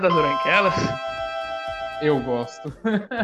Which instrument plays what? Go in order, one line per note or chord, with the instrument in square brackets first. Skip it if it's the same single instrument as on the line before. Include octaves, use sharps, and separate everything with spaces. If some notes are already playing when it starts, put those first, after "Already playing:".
[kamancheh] E5 G5 [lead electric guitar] C6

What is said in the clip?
das Branquelas? Eu gosto.